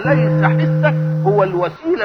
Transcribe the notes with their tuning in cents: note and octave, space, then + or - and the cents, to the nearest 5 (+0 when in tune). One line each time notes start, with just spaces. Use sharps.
D#3 +0 C5 -30